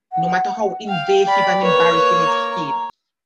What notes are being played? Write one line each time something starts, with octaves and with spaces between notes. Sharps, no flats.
F#5
F5 G5
D5 B5
A#3 B4 C#5
A#5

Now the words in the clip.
no matter how invasive and embarrassing it seems.